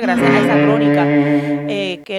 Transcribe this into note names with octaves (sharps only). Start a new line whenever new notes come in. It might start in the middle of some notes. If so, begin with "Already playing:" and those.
C#3 F3
D3
D3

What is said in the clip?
gracias a esa crónica eh, que